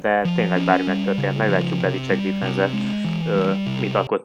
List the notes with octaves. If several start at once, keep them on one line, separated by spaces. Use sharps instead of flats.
F3
C#4
G3
C#3
F3
C3
G3
C3
G#3
E3
G3
C3